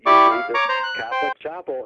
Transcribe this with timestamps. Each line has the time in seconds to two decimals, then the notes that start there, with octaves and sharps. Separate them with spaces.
0.06 E4 G4 D5 C#6 D6
0.31 F5
0.54 C#5 A#5 C#6 D6
0.69 C5 A#5
0.83 F#6
1.11 C5 G5